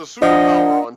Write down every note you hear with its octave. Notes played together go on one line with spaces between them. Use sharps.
F3 D4 D#5 F#5